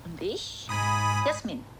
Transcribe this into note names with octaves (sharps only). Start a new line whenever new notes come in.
G#2 G#5 B5 D#6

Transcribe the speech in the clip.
Und ich? Jasmin.